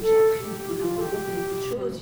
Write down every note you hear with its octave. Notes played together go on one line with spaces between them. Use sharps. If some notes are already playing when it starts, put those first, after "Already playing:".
A4
G4
F4
A4
G4